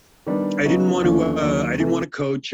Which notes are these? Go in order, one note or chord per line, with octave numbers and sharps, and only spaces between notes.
D#3 G3 B3 D4
C#3 F#3 B3 D#4
D#2 D3 F3 A3 C#4
D#2 D#3 F#3
C3 E3 A3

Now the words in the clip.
I didn't want to. Uh, I didn't want to coach.